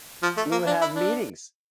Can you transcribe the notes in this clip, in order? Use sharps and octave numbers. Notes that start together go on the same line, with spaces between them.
F3
A3
A#3
D4
E4
D4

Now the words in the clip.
we would have meetings